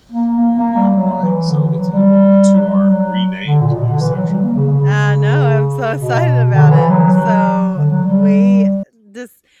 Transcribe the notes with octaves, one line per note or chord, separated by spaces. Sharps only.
A#3
A#3
A#3
G3
F#3
E3
D3
E3
F#3
G3
F#3
G3
F#3
D3
A#2
B2
D3
E3
F#3
G3
A#3
C#3
C#3
B2
D3
E3
F#3
F#3
D3
F#3
G3